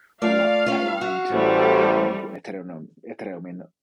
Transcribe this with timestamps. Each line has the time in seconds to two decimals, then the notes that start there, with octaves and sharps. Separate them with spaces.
0.22 A3 F4 D5 F5
0.66 C#4 F4
1.01 F#4
1.31 A1 A2 G3 A3 C5